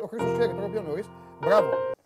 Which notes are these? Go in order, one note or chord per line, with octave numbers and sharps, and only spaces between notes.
F2 C3 F3 A#4
A#4
C5
C5